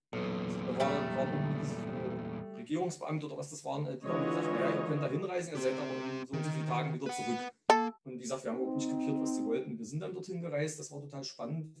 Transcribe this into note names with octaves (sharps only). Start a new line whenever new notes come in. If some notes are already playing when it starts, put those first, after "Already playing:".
B1 E2 A#2
G3 A3 A#5
D3 E3 G#3 F4 C#5 D#5
C4 G4
D#3
B4 F#5
A#3 A4
C4 D#4